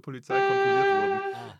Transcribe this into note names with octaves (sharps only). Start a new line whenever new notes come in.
G4